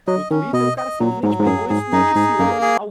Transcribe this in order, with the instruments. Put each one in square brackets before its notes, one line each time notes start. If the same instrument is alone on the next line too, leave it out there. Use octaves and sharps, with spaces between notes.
[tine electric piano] F#3 [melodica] D#5
[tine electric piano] D#3 [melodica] C#4
[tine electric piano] B2 [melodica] D#5
[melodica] D#5
[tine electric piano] A#2 [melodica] F#3
[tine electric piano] G#2 [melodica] F#3
[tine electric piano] G#2
[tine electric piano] F#2 [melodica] G#4
[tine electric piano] G#2 [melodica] G#4
[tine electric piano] F#2 [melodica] D#4
[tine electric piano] G#2 [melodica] G#4
[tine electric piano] F#2 [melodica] A#3
[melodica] G#4